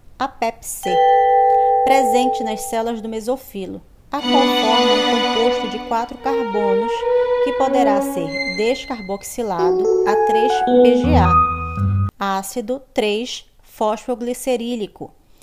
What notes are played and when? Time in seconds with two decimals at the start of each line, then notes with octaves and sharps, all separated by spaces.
0.83 A4 B4 G5
4.20 B3 D4 B4 F#5
6.23 A#4
6.99 B4
7.62 C#4
8.30 C7
9.59 F#4
9.85 A4
10.07 G#5
10.50 F#5
10.67 B3
11.04 E2
11.25 D#6
11.77 G2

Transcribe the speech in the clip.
a PEPC, presente nas células do mesofilo, a qual forma um composto de quatro carbonos que poderá ser descarboxilado a 3-PGA, ácido 3-fosfoglicerílico,